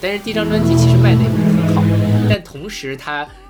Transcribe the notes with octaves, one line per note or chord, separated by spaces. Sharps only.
E2 B2 A3 E4
G#2 E3 G#3
A2 G#3 B3 D#4